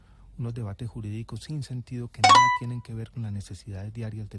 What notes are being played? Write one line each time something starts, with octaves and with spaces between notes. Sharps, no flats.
F#5
C#6
B5